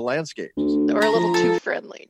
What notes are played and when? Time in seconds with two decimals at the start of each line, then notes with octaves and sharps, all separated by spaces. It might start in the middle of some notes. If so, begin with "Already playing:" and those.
0.57 D2
1.02 A#5
1.15 F3
1.34 A4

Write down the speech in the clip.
landscapes. or a little too friendly